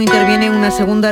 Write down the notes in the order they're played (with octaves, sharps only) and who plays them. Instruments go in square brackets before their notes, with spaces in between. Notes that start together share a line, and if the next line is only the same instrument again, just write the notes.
[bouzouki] B3 [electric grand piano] F#4 F#6